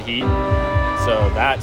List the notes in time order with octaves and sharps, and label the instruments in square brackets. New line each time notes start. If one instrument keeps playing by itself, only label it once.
[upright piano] C3 G3 B3 [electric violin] D#4 B5 [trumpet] D5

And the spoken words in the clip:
heat. So that